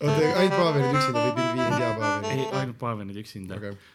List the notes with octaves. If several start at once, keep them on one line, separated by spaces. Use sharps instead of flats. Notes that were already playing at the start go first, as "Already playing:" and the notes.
A3
B3
G3
G3
A3
B3
C4
D4
E4
E4
D4
E4
D4
A3
A3
G3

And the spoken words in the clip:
oota, ainult paavianid üksinda või pingviinid ja paavianid? ei, ainult paavianid üksinda okay.,